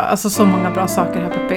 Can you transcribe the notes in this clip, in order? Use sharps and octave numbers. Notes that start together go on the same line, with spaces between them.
A2 G3 D4 F4
E4
B3 D4
B3 D4
C4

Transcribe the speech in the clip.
alltså så många bra saker här Peppe.